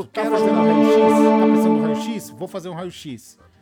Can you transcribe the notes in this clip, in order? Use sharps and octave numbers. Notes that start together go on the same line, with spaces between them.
A3 D4